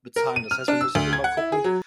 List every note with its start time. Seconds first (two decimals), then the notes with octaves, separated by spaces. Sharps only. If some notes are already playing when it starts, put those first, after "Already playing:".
0.16 A#4
0.36 D#7
0.51 F6
0.68 D4
0.81 E6
0.95 D2
1.13 G#6
1.24 F#5
1.37 E4
1.52 G#4
1.64 F#3